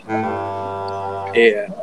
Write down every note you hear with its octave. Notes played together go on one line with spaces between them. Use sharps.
A2
G2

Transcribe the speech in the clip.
Iya.